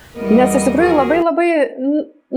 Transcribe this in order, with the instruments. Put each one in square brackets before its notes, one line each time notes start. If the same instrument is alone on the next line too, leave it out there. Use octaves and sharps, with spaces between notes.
[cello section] E2 G3 B3 A#4 D#5
F3 F#4 G#4 A#4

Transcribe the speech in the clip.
Nes iš tikrųjų labai labai,